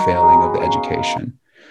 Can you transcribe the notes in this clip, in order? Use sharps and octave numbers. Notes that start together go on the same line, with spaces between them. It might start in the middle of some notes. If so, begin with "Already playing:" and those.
Already playing: D#3 F#4
F#3 A#4
G#4
B3
C#4 F5
D#3
F5